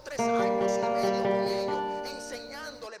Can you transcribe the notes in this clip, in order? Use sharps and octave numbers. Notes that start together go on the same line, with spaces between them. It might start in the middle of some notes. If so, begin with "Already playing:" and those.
A#3
G3
G3
A#3
G3
G3
G3
D4